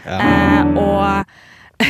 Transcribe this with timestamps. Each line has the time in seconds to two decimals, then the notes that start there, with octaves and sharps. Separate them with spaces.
0.24 E2 D3 F#3 D4
0.46 D4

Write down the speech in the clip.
Ja. Eh, og